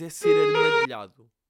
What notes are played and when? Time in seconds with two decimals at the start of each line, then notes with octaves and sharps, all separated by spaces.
0.23 G#4
0.55 A#4